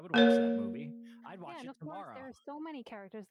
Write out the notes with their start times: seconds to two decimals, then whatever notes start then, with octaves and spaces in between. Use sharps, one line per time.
0.14 A#3 A#4 C#5